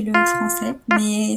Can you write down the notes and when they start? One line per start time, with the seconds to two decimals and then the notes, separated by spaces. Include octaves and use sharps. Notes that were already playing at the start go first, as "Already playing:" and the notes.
0.14 F4
0.91 F4